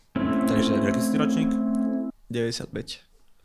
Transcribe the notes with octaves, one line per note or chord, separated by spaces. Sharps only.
A3 C4 C#4 E4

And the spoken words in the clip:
takže Je, jaký si ročník? 95.